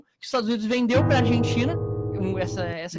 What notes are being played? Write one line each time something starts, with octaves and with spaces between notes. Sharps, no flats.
D#1 G#2 B3 D#4 E4